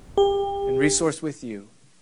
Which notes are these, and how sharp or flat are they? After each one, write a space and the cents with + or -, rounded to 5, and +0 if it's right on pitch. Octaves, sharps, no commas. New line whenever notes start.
G4 +30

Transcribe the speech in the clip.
and resource with you